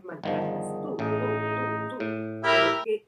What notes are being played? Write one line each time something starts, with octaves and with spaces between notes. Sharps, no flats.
G1 D#3 F3 G#4
A1 A2 D#4
A2
E4 G4 A#4 E5